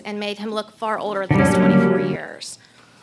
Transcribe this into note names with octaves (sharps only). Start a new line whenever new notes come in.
D3 F#3 G3 A#3 C#4